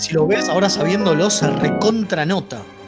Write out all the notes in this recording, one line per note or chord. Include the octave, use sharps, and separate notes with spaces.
G3 C4
D#4 F#4 D#5
G#3 G#4 D5
G#3 B4
D#3 F3 G#3 B3 C#4 G#4
F#3 A3 B3 C#4 F#4 F#5